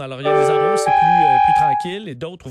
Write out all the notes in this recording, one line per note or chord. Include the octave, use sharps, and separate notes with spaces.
G4 A4 D5
G5 G#5